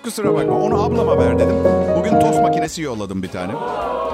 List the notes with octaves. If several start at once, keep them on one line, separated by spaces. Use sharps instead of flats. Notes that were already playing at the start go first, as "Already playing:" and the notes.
D#3 G#4
F#4
F1 G#4
A#4
C#5
F2 B4
C#5
F#3 C#5
D#5
D#3 F5
F5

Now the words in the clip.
Kusura bakma. Onu ablama ver dedim. Bugün tost makinesi yolladım bir tane.